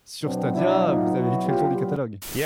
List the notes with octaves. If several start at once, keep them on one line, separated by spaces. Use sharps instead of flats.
B2 F#3 B3 C4 D4
D4 E4
D#4 F4
E4 F#4
A#2 F#3 B3 F4 G4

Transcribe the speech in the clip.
Sur Stadia, vous avez vite fait le tour du catalogue.